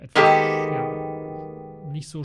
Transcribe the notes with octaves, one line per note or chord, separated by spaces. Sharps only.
D#3 G#3 A#3 B3 G4 A4